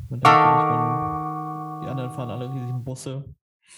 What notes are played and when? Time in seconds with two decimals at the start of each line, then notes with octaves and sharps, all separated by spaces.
0.25 D#3 A4 F5 F#5 C#6 D6